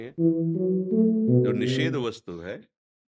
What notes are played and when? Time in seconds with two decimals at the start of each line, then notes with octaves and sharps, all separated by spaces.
0.19 E3
0.55 F#3
0.92 A3
1.28 B2
1.63 C3